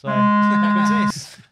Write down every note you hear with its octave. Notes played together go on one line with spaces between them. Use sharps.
G#3